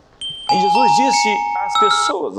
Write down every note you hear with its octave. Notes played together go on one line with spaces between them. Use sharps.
G7
G#5
A#5
C#7
E6
F6